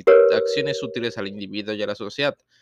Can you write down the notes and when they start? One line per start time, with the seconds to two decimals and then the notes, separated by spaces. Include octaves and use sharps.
0.07 G4 A#4 B4 C#5